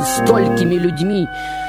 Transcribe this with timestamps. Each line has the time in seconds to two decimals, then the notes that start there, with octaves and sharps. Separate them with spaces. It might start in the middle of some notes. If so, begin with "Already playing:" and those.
Already playing: C4
0.15 A#2 G3 A#3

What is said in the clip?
столькими людьми,